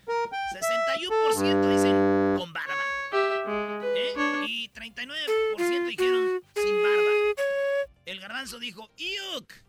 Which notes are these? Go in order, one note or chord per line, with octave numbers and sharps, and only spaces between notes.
A#4
G5
E5
A4
G2
C#5
G4 E5
G#3
B4
D4 C#5
A4
F4
F#4
G#4
C#5